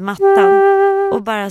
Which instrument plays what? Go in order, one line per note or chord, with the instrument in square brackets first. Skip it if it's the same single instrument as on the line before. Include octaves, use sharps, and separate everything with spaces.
[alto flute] G4